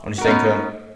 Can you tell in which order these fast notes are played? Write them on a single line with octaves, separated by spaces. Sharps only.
F#4 A#4 D#4 C#4 B3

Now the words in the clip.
Und ich denke,